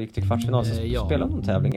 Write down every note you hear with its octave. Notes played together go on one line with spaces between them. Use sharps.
G2
A#3
A#2
A2
F2
A#1
E2
C4
F2
G2
C#3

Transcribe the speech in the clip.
gick till kvartsfinal. Så Eh, ja. spelade hon tävling